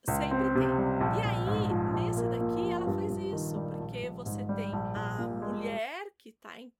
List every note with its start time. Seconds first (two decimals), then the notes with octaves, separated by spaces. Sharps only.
0.08 C#2
0.31 C4
0.55 C3
0.78 G3
1.00 A#1
1.25 A#1
1.47 G#2
1.71 F3
1.94 A#1
2.17 A#3
2.40 A#2
2.63 F3
2.87 G2
3.10 G2
3.33 D#3
3.56 G3
3.80 A#1
4.03 A#1
4.26 G#2
4.49 G3
4.73 A#1
4.96 A#1
5.18 A#2
5.42 G#3